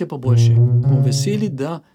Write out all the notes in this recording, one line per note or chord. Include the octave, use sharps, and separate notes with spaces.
A#2
B2
C#3